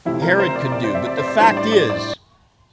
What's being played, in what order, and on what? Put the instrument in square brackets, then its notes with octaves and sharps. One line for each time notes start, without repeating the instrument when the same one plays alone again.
[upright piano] F2 C3 F3 A3 [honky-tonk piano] E4
[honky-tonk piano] A#4
C5
D5
D5
C5
E5
D5
C5
D5
[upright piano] A2 G3 D4 [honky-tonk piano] C5
[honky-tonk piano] D5
D5
D5